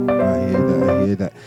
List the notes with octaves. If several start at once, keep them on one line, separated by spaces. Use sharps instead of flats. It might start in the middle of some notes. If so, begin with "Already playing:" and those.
Already playing: B2 G3
D5
C5 E5
C3 G3 C5
C5
D5